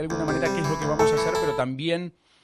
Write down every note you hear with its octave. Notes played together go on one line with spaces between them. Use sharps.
D2
C3
G3
E3
D2
A3 A4
E3
E4 A4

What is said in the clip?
alguna manera qué es lo que vamos a hacer, pero también